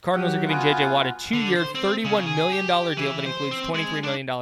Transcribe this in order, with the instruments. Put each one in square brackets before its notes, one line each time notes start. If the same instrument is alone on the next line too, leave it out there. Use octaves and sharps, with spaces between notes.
[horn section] F#3 [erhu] G4 [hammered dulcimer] F#5
[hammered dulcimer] B3 F#4 [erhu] F4 [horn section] G#5
[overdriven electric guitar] D3
C5
C4
C#3
G#4
G4
E3
C5
C4
G#3
D4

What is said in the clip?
Cardinals are giving JJ Watt a two year, $31 million deal that includes $23 million